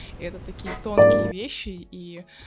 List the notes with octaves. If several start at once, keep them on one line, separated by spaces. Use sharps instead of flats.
D5